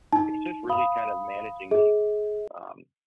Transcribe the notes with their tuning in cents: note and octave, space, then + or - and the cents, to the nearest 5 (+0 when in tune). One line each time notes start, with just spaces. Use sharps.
D#4 +0 A5 -35
F5 +0 B5 +0 D#6 +0
G#4 +20 D#5 +45